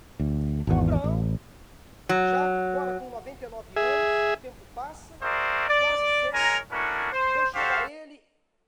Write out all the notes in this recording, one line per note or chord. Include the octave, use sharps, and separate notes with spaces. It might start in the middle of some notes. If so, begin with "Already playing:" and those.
D2
G#1 E2
A1
F#3
G#4 E5
F#4 G#4 A#4 C5 D5 E5
D5
G#3 A#4 C#5 G#5 A#5
A3 C#4 D4 E4 F#4 A#4
C5
F#4 G4 A4 C5 F5